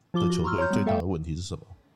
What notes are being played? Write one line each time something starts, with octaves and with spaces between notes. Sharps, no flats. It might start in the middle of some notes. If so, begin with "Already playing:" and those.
F3 F4 D6 G7
F#4
A#5 C6 C#6 E6 F6
C#5 A#5 C6 F6 G6
G3 B3
A3 A4 E5 F5 G5